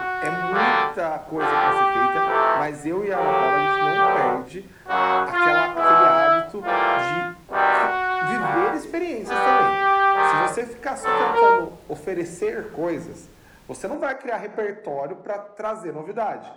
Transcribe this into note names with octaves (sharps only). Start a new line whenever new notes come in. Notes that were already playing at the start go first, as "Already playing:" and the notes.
Already playing: F#4
D#2 D3 G3 A#3
F2 D3 F3 G4
F2 C3 E3 A3
A2 F#3 A#3 G4
D#2 D3 F#3 B3
D#2 C#3 F#3 A#3 F#4
F4
B2 G#3 B3 E4
A2 E3 G3 A#3 F4
E2 C3 D#3 G3 F#4
A#2 G3 A#3
B2 G3 B3 G4
G#2 D#3 G3
G2 D3 F#3 A4
A#4